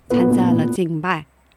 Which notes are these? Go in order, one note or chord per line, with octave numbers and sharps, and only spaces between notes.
A#2 B3
A#2
A#2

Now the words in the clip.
参加了敬拜，